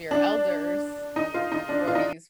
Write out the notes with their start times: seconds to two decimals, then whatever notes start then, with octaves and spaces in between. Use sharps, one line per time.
0.11 D4
1.16 D#4
1.34 F4
1.52 D#4
1.69 D4
1.87 F4
1.95 D#4